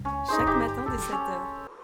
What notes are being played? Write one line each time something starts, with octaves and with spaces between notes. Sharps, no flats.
C#4
D#4 G#4 C5
G4 A#5 D6
A4
C#4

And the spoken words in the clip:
chaque matin dès 7h.